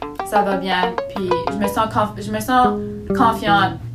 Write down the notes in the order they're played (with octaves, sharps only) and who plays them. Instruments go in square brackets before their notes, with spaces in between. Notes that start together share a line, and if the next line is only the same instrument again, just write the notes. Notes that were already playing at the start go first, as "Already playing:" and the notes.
[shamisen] D3
G4
A3
C#4
G5
A#3
C#5
G3
B4
C#3
B4
[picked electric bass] G#3
G3
E3